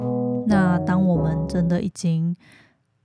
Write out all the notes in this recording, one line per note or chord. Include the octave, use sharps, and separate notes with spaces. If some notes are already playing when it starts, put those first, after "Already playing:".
Already playing: B2 G#3 B3
F#2 D#3 F#3
C#2 C#3 F#3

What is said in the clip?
那当我们真的已经